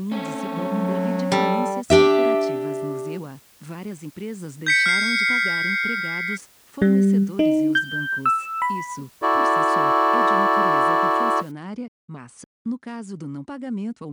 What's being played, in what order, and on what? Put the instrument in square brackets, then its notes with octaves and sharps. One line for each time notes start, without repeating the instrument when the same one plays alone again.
[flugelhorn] A3 [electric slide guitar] C4 C#4
[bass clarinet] F#3
[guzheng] G3 [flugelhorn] A4
[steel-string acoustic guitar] D4 G4 E5
[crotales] G6 B6 C#7
F6 C7
[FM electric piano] G3
D#4
G6
E6
B5
[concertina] E4 F#4 A4 D5